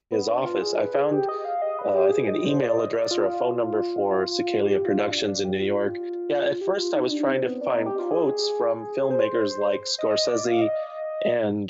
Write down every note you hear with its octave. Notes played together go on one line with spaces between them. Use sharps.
B3
D4
F4
G#4
B4
G#4
G4
D#5
F5
D#5
B4
G4
G#4
D#5
C5
D5
D#5
D5
F4
G4
F4
D4
D4
G4
F4
G4
F4
D#4
D4
C4
B3
D4
D#4
G4
F4
G#4
C5
C5
D#5
D#5
D5
F5
D#5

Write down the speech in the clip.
his office. I found uh, I think an email address or a phone number for Sikelia Productions in New York. Yeah, at first I was trying to find quotes from filmmakers like Scorsese and